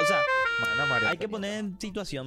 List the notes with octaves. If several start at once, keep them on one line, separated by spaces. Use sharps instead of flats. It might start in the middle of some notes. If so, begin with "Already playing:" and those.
Already playing: D5
C5
A#4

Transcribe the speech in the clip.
O sea, María hay que poner en situación.